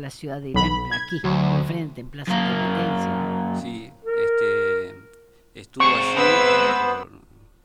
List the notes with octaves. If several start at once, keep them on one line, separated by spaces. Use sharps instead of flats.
B1 B5
G#6
D2 F#3
F#2 A#3
A#4
C4 G#4 C#6
B3 B4 C5 E6